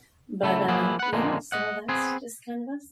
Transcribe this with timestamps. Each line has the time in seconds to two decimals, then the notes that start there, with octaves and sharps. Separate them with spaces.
0.43 C#3 A3 E4 A4
0.68 F3 A#3 B3 E4 G#4
0.99 B4 F#5
1.13 F2 A#2 D3 D#3 G#3 A#3
1.52 D#5 F#5
1.89 B3 C4 G#4